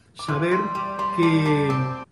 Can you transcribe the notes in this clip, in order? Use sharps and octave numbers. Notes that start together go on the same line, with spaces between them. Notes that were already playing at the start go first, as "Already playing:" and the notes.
D6
E3 C6
G3 C6
G3 D6
G3 C6
G3 A5
G3 A5
C4 D6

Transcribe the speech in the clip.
saber que